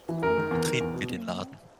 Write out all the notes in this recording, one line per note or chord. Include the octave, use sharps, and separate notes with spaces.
E3
F#2 A#4
D#3
E2
D#3
E2
B2